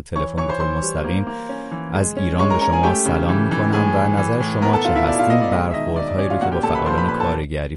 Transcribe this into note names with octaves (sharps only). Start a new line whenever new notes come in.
E3 C#5 C#6
E3 C#5 C#6
C5 C6
E3 C5 C6
G3
A#3
A#3
C#4
E3
G#3
C#4
G#3 C#5 C#6
A#4 A#5
C#4 A#4 A#5
G#4 G#5
A3 G4 G5
C#3
E3
E3
A2 G#4 G#5
A2
E3
A2
B3 A#4 A#5
A4 A5
B3 F4 F5
E4 E5
B2 D5
F4 F5
B2 D#5
D5
G#3 D#5
E5
D#3 D#5
D#3 D5
D5
C#4 D5
F4 F5
A#2 F#4 F#5
G4 G5
A#2 A4 A5
B4 B5
F3 C5 C6
B4 B5
A#2 B4 B5
A4 A5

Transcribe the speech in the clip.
تلفن به طور مستقیم از ایران به شما سلام می‌کنم و نظر شما چه هستیم؟ برخوردهایی رو که با فعالان کارگری